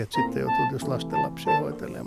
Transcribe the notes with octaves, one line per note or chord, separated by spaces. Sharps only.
A#2 A3 C4 E4 A#4 A#5
A5
C3 E3 A3
A5
A#3 D4 A4 C5 A5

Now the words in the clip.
että sitten joutuu jos lastenlapsia hoitelemaan.